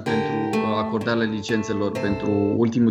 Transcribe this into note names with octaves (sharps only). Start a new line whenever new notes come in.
D3 G4 A#4
A3
D3
A3
C3 A4 C5